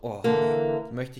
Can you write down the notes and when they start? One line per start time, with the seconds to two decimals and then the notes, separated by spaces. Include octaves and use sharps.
0.24 D3 E3 A#3